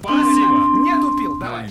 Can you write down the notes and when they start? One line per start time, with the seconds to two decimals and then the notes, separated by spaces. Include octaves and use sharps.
0.08 C4 D4 C6